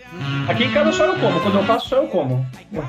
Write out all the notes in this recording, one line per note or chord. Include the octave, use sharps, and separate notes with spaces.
C#3
A2
A3
F#4
C#3
C5
G#2
C#4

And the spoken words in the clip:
Aqui em casa só eu como, quando eu faço só eu como.